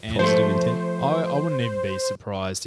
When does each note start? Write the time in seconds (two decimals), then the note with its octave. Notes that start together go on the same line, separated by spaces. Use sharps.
0.19 F3 A3 C5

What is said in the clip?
and Positive intent. I, I wouldn't even be surprised